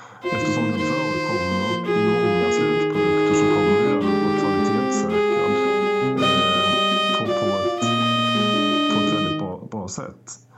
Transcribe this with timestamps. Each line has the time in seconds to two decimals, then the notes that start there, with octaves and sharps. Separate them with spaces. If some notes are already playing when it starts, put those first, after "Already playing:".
0.23 F4 C5
0.41 D#3
0.60 A#3
0.77 D#3 C5
0.95 D#3
1.13 F4
1.32 F4
1.51 A#3
1.67 F3
1.86 F3 G#4
2.04 F3
2.22 F4
2.41 A#3
2.58 D#3
2.76 D#3
2.94 D#3 G#4
3.12 D#4
3.31 D#3
3.48 F4
3.66 G#3
3.85 D4
4.02 G#3 G4
4.20 D#3
4.38 D4
4.57 G#3
4.75 C4
4.93 G#3
5.10 G#3 G#4
5.28 F4
5.46 C4
5.65 G3
5.82 G3
6.01 C3
6.18 G3 D#5
6.37 G3
6.55 G3
6.72 G3
6.91 G3
7.09 G3
7.26 F4 D5
7.45 F4
7.63 F4
7.81 A#2 D#5
7.98 A#2
8.16 A#2
8.35 G#3
8.53 D4
8.71 D4
8.89 G#3
9.07 D#3
9.25 D#3